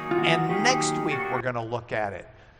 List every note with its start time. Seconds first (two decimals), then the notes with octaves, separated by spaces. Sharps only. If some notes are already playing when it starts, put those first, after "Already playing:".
Already playing: D#3 F#3 A#3 D#4 G#4
0.11 F4
0.18 F#4
0.49 D#3 F#3 A#3 D#4 G4 G#4
1.11 A#3 D4 F#4